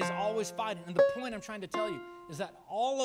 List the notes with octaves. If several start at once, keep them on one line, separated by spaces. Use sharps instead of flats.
F3
C#5
F4